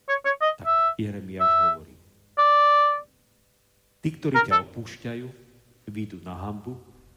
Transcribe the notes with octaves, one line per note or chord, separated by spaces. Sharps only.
C#5
C#5
D#5
E5
E5
D5
A#4
A4